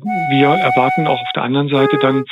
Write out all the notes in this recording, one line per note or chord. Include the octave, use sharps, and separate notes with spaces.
F#5
G#4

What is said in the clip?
wir erwarten auch auf der anderen Seite dann